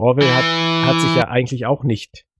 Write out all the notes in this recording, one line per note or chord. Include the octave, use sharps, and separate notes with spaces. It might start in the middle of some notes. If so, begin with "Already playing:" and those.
E3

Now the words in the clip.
Orville hat, hat sich ja eigentlich auch nicht